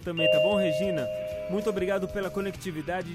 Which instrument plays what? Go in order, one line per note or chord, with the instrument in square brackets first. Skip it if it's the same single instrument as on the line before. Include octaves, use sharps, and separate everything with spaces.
[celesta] C5 D#5 F7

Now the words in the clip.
também, tá bom, Regina? Muito obrigado pela conectividade